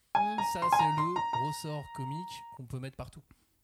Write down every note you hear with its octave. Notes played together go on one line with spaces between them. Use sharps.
G#5
A#5
C6
G#5
A#5
C6
A#5
A#5